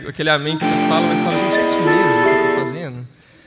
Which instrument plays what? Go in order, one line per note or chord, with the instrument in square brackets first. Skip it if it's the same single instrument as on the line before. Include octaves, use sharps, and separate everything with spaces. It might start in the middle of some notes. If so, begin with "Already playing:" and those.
[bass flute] D#4
[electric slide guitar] F3 A3 [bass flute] D4 [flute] G5
[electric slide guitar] B3 G#4 D5 [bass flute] E4
[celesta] D#5 A6
[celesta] F4 [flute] A4
[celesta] G4 E5 C7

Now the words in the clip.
Aquele amém que você fala, mas fala, gente, é isso mesmo que eu estou fazendo?